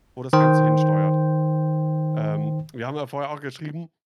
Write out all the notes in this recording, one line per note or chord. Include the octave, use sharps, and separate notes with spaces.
D#3 C5 G5